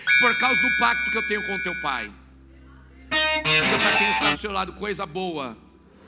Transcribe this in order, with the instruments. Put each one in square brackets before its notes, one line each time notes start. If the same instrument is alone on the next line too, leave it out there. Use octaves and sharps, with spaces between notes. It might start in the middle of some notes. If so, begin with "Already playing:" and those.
[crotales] F#6 G#6 C#7 D7
[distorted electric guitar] D#4
D#3
F2 C3
A3 D#4
G5 A5
D3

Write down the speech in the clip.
por causa do pacto que eu tenho com teu pai. Diga para quem está do seu lado coisa boa